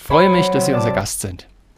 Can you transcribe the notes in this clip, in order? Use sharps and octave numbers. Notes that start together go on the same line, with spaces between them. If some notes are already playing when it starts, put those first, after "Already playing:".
C5 C#5 B5 C#6
F#3
C3 F#3
D5 A5 D6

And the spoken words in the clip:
Freue mich, dass Sie unser Gast sind.